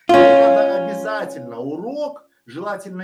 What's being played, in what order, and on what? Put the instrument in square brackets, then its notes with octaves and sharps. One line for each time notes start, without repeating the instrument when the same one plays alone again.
[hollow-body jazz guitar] C#4 F4